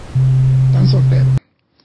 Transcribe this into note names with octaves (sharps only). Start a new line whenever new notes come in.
C3